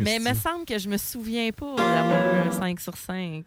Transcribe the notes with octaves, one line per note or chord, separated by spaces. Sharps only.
A#3 C#4 F4 G4 A#4
F#2 E3 C#5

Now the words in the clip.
Mais il me semble que je me souviens pas d'avoir eu un 5 sur 5